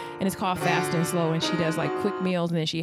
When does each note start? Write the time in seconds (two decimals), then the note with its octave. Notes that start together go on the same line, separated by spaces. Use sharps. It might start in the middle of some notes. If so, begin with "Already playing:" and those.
Already playing: D3 F3 A#4
0.56 D#3
0.61 D3 F3 F#4
1.42 F3 G#3 D#4
1.82 F#4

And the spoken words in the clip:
and it's called Fast and Slow, and she does like quick meals, and then she